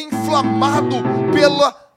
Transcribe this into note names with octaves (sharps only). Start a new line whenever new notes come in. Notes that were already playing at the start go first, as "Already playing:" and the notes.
A2
A2
B2
A2 C3
D#3 F#3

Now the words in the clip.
inflamado pela